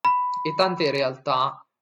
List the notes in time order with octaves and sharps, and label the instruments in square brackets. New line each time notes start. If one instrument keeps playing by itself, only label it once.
[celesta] B5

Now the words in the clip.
e tante realtà